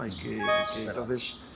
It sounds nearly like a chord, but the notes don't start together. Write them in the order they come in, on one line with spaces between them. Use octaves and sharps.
G#5 C#6 D#5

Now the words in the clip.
Hay que, hay que entonces,